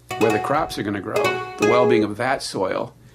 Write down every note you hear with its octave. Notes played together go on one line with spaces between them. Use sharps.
F#4
G#4
F#4
G#4
F#4
G#4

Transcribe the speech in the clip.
where the crops are going to grow, the well-being of that soil,